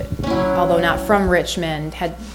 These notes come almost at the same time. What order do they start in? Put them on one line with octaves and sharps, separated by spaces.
C#4 E4 F#3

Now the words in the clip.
although not from Richmond, had